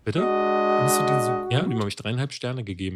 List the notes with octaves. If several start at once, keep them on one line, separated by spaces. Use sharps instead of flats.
G#3 D4 F#4 D#5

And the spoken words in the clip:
Bitte? Fandest du den so gut? Ja, dem habe ich dreieinhalb Sterne gegeben.